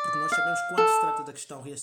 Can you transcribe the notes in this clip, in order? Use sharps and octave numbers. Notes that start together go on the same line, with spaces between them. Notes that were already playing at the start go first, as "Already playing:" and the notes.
Already playing: D5
F5
A4